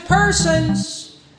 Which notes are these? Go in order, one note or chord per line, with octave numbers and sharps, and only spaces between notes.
C#2 E3 G3
E3 G3
B2
G3